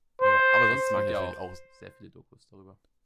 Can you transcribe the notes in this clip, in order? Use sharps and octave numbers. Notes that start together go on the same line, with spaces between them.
C5